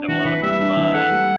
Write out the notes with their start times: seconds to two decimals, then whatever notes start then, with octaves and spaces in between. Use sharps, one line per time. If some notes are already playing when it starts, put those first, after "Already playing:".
Already playing: D4
0.08 E3 F#4
0.25 E3 B4
0.43 G3 E5
0.60 D4
0.77 E3
0.94 A4 F#5
1.11 G3